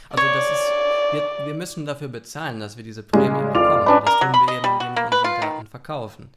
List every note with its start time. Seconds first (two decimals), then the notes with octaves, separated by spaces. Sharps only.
0.17 C#5 D5
3.13 C#3 G3 G#3
3.55 F1 F4 D5 F7
3.86 C#4 D4 B4 D5
4.07 A#4
4.21 F#3
4.34 B5
4.48 D#5
4.64 G3
4.80 F#4
4.96 A#3
5.12 B4
5.24 F4
5.42 D#3